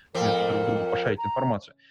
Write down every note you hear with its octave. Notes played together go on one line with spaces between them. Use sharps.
F2 C4 A#4
A#5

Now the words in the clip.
между друг другу пошарить информацию.